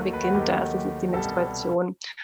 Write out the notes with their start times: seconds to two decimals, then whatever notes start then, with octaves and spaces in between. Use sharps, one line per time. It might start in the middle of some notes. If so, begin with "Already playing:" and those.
Already playing: D#2 D#3 F#3 A3
0.13 B4
0.24 F#4
0.33 D#2 D#3 F#3 A3 G4
1.14 C2 B2 G3 A4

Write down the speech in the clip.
beginnt das, das ist die Menstruation.